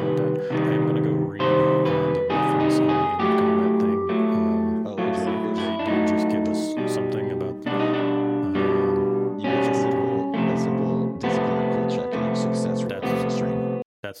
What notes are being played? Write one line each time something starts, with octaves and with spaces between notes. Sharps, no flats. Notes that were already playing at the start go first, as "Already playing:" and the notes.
Already playing: C3 D#3 G3 B4
C3 D#3 G3
C3 D#3 G3 C5
B4
C3 D#3 G3 G#4
D#4
G#4
A2 F#3 A3 G4
A2 F#3 A3
A2 F#3 A3 F4
E4
E4
D4
A2 F#3 A3 D#4
B2 G3
B2 G3 D4
D#4
D4
B2 G3
B2 G3 C#4
C3 F3 A3
C3 F3 A3 B3
C3 F3 A3
C3 F3 A3 B3